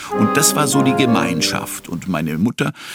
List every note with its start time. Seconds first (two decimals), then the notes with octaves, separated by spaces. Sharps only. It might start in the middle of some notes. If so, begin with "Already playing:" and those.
0.11 G2 G3 C4 D#4 G#4
0.42 C#3 G3 C4 D#4
0.72 G#2 D#3 G#3 C4 D#4 F4
1.03 A#2 F3 A#3 C#4
1.34 G2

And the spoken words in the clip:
Und das war so die Gemeinschaft. Und meine Mutter,